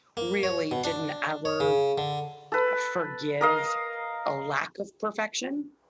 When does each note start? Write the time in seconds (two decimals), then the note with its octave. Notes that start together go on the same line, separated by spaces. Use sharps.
0.17 A#3
0.43 C#5
0.71 B2
0.84 D4
1.45 C#5
1.60 C#3
1.98 D3
2.52 A4 B4
3.41 A#4 D#5 F5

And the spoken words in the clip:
really didn't ever forgive a lack of perfection